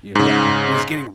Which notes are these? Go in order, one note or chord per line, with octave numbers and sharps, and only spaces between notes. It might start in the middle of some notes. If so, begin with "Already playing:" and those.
G#2 C#3